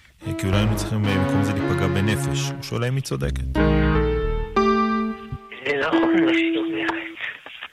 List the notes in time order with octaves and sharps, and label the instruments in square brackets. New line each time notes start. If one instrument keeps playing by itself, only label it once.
[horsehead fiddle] E4
[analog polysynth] G1 G#2
[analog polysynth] C#3 [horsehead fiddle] B3 C#4
[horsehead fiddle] F4
[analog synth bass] C2
[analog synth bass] B1 [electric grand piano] D#3 G#3 D#4
[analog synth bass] A#1 [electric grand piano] A4
[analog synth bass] D#1
[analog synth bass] A3 [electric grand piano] G4 D6
[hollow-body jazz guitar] E4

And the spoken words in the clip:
כי אולי היינו צריכים במקום זה להיפגע בנפש. הוא שואל האם היא צודקת. זה נכון מה שהיא אומרת.